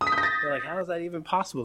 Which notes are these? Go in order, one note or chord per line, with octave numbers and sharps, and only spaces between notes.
D#6
B6
G6
A#6
A6